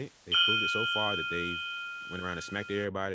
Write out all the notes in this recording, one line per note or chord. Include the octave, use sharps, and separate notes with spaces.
F6 D#7 F#7 G7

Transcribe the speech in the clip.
it. They've proved it so far that they've went around and smacked everybody.